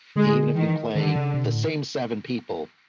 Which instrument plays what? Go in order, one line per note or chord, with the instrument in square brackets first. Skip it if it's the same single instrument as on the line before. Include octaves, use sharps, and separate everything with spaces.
[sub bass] D3 [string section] G#3
[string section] D#3 [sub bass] E3
[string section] D3 [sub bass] D#3
[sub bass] C#3
C3
A#2
A2